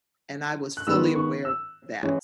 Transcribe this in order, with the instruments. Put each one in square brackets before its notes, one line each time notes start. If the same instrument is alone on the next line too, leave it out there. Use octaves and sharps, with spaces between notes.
[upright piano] F#6
D#3 G#3 B3 E6
C#6
E6
E3 G#3 C#4